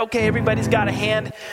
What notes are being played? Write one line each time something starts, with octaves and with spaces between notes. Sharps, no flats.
E2 A2 C3 E3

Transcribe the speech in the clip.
Okay, everybody's got a hand.